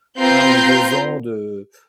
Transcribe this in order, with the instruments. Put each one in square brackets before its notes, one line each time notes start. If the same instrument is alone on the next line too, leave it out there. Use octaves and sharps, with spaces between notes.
[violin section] C4 F4 B4 A#5 C6 G6